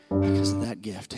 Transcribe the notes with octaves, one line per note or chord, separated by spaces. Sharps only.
G2